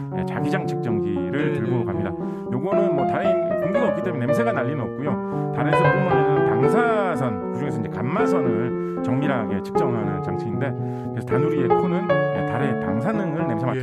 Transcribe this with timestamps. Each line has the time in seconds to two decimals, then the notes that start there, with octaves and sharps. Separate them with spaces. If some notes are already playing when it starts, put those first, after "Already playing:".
Already playing: C#3
0.11 F#3
0.38 D3
0.64 F3
0.89 F3
1.16 C#4
1.42 F3
1.68 F3
1.94 E3
2.20 G3
2.46 G3
2.72 F3 E5
2.98 G#3 F5
3.24 F3 E5
3.50 F3 D#5
3.62 D5
3.74 G#3 C#5
3.87 D5
4.02 A#2
4.28 A#2 D5
4.54 A#2
4.80 A#2
5.06 G3
5.32 D3
5.58 D3
5.73 B4
5.84 C#3 C5
6.10 C#3 G4
6.36 E3 G4
6.62 B3 A4
6.88 B3
7.14 B3
7.41 F#3
7.66 D#3
7.92 F#3
8.18 C4 A4
8.45 F3
8.70 F3
8.97 C4
9.23 G3
9.49 G3
9.75 F3 G#4
10.01 D3
10.27 F3
10.53 B2
10.78 B2
11.05 B2
11.31 F3 A4
11.57 F3
11.70 G#4
11.83 F3
12.09 D3 C#5
12.36 D3
12.61 A3
12.87 C#4
13.13 E3
13.39 E3